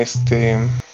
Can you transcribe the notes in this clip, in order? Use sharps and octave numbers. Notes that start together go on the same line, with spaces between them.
B2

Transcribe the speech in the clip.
este,